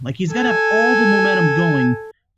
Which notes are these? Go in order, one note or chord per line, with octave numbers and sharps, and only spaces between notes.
A4 G#5